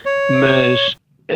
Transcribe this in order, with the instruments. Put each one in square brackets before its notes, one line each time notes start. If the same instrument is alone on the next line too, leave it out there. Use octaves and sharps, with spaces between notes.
[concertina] C#5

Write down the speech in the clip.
mas